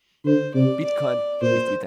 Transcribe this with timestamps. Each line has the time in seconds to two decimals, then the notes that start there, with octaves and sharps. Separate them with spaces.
0.25 D3 C5
0.54 C3 D5
0.84 D5
1.42 A#2 C5